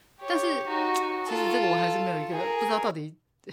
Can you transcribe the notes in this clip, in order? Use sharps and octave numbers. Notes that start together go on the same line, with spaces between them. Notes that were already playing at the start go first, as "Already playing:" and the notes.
G4 C#5
D#4 F#4
F4 A4
G#4 A#4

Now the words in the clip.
但是其实这个我还是没有一个不知道到底。